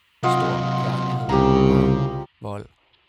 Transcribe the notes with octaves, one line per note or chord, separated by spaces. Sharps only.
C3 F#3 F4 D#5 F#5
C2 C#3 G4 A#5